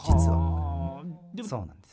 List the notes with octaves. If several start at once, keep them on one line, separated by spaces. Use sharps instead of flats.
E2 E3